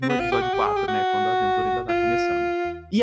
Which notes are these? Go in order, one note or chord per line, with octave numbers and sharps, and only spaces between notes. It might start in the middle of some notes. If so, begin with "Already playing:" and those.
C4
B3
F4
G4
F#4
G4
G#4
G4
F#4
F4